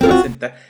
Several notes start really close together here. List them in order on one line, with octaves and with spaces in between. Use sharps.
C4 A#4 F4 G#4 F#4